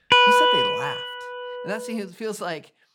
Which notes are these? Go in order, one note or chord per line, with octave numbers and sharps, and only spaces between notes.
B4